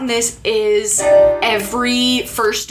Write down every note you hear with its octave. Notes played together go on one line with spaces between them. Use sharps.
D4 D#4 F4 G4 D5 D#5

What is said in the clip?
in this is every first